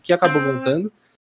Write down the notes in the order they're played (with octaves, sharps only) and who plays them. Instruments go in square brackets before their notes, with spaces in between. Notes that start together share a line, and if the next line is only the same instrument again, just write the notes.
[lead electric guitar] C4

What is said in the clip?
que acabou montando.